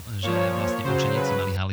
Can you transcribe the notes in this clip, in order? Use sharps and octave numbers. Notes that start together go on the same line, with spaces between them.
A#2 F3 C#5
C#3 F#3 C5
B4